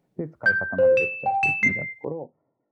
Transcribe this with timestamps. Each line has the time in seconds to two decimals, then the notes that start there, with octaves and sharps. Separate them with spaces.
0.46 G6
0.78 C5
0.97 E7
1.26 G5
1.43 E7
1.63 C7